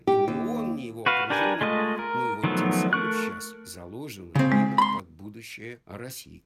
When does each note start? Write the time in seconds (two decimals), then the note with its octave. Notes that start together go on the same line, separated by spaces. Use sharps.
0.07 G4
0.28 D#2
1.06 F#4 B4 F5
1.30 D4 G4 A#4 B4 G#5
1.61 G#3 A3 F4 D#5
1.99 A#4
2.43 D#3 F3 F#3 A3 B3
2.93 A3 A#4 C#6 F#6
4.35 C#3 C4
4.52 G#3
4.78 B5 C6